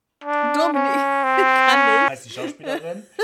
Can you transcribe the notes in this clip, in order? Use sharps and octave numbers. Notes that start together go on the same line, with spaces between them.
D4
C#4
C4
C#4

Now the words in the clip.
Dominik, ich kann nicht. heißt die Schauspielerin